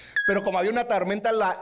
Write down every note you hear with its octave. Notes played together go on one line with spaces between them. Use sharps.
G#6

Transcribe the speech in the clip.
pero como había una tormenta,